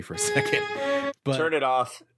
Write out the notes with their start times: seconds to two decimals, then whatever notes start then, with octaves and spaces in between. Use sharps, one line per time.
0.16 G#4
0.78 C#4